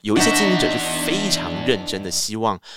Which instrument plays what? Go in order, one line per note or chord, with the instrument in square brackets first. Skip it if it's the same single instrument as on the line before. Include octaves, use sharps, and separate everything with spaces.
[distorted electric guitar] E2 E5 [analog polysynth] D4 [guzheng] D#4 F#4 F#5 [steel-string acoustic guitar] D#5